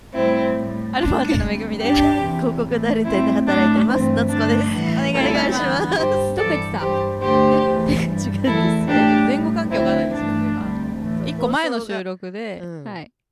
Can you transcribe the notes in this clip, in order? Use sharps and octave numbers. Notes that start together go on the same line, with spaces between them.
A2 G3 C4 E4
A2 G3
A2 G3 D4
D2 C3 G3
G2 G3 D4 G4
E2 C3 E3
A2 E3 A3
A2 A3 C4 E4
A2 A3 D4
G2 E3 A3 C4
G2 D3 A3 D4
A2 E3 G3
D2 C3 G3 E4 A4
E2 D3 G3
G2 G3 G4 C5
G2 E3 G3 A4 D5
G2 G3 G4 C5
D2 D3 A3 G4 C5
E2 E3 A3
G2 G3
E2 E3 A3 E4 A4
A2 A3 D4 G4
A2 G3
D2 D3 A3 C4 E4
G2 E3 A3 D4
D2 C3 G3
A2 E3 A3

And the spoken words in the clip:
アルバートのめぐみです。広告代理店で働いてます。夏子です。お願いしますどこ行ってた？違うんですよ。ちょっと前後関係わかんないですけどね、あの一個前の収録で、うんはい。